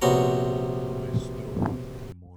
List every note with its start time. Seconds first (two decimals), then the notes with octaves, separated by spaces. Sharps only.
0.02 A#1 C3 B3 C#4 F#4 A#5